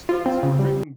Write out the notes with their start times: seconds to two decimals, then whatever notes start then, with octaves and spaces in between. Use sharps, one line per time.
0.09 F4
0.26 C4
0.43 C#3
0.59 G3